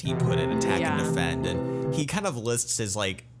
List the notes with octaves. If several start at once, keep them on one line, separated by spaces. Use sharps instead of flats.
C3 E3
B2
C3
A3 E4 G4 B4
E3
A3 E4 G4 B4
D3